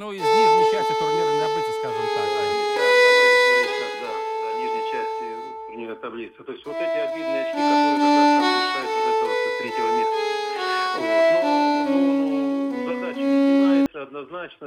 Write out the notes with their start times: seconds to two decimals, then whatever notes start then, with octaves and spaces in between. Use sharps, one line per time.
0.20 A4
0.62 A4
1.92 G#4
2.78 B4
3.65 G#4
4.09 A4
6.68 E4
7.12 E4
7.55 D4
7.98 D4
8.42 F#4
8.84 A4
9.27 B4
9.71 A4
10.14 G#4
10.58 F#4
11.00 E4
11.45 D4
11.87 C#4
12.30 C#4
12.74 B3
13.16 C#4